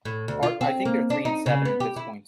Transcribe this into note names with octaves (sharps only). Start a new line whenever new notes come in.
A2
D2
F4
C4
A#3
D4
D#4
C#3
B3
G4
E4